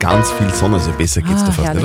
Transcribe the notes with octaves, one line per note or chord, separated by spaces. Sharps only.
A#2 B4 D#5
A#3
A#2
A#3